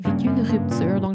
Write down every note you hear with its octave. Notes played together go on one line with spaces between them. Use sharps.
G2 C#3 G3 A#3 C#4
F#2
G2
A#2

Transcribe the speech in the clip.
vécu une rupture. Donc,